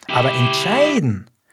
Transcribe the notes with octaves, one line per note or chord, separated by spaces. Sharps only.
E4 G4